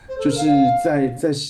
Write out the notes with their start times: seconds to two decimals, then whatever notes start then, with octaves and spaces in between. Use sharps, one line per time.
0.08 C5
0.18 A4
0.28 A#4
0.37 F5